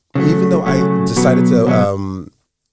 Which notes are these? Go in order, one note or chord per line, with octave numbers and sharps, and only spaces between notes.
C#3 F#3 A3
C#3 F#3 A3
B2 F#3 B3
B2 F#3 B3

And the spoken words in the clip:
even though I decided to um,